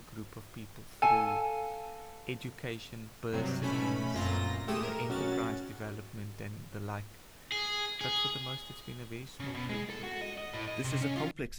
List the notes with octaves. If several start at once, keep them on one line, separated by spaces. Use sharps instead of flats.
A4 F5 G#5
G2 C3 F#3
B2 A3 C#4 B5
G1 F#2 A#2 C4 F4 A#6
G#3 A3 G4 D#6 E7
A#4
B1 C#4 F#4 A6
G#4
G#4
C#3
B2
G#3
A4
F#4
D#5
D#5
A2
D#5
C3
C#4
F4